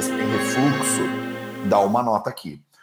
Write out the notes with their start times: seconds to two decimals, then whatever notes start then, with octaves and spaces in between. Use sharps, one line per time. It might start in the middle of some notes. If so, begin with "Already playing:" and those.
Already playing: A#2 G#3 C4
0.29 C#5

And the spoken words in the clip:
Você tem refluxo? Dá uma nota aqui.